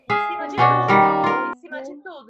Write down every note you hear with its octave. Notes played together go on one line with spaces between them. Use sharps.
G#4 E5 F5
B2 C#4 D4 F#4
D#3 G3 A#4
F4 A#4